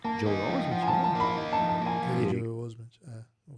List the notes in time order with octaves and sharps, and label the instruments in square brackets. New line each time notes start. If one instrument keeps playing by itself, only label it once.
[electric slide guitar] A#3 [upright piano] A5
[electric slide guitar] D#4 [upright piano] G#5
[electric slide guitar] F3 [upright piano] G5
[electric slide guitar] F3 [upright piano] F#5
[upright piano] G#5
A5
[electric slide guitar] F3
[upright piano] A5
[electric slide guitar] A#3 [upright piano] B5
[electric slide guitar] D#4
[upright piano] A5
[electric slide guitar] F3
[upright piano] A5
[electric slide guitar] A#3
[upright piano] G#5
[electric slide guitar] F3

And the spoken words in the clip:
Joel Osment, o nome? Haley Joel Osment, é.